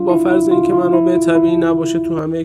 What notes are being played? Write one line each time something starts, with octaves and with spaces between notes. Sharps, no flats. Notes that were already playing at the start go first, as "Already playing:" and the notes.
Already playing: D4 F4
E4
E4
F4
F4
E4
F4
E4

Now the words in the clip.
با فرض اینکه منابع طبیعی نباشه تو همه